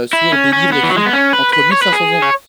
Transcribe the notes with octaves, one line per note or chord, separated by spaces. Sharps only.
E4
C#4
C#4
B3
E3
F#3
G#3
B3
C#4
B4
B4
C#5
B4
G#4
C#5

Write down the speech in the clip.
sur des livres écrits entre 1500 ans